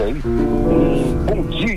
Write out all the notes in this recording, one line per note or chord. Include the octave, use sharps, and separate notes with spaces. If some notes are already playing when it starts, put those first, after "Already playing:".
A#2
D3
D3
E3
D3